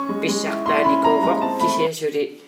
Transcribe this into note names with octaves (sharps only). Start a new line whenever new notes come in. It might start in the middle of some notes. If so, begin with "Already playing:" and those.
Already playing: C#4 C#6
G#3
G#3
E4
E4 C6
C#4 B5
E4 A#5
G#3 A#5
C4 A5
A3 B5